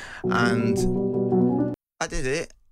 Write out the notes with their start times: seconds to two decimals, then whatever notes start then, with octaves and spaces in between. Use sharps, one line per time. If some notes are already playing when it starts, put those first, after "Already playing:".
0.24 B2 F#3
0.42 B2 G3
0.59 B2 G3
0.77 B2 F#3
0.95 B2 G3
1.13 B2 G3
1.32 B2 F#3
1.40 B3
1.49 B2 C#4
1.58 D4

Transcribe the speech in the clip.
and I did it.